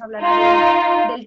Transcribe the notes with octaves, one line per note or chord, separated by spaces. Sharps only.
D#4 F4